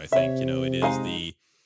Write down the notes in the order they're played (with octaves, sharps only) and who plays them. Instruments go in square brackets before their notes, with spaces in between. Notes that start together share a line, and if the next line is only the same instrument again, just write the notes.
[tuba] C3 [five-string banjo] C#5 E5
[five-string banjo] G#3 D#4 F5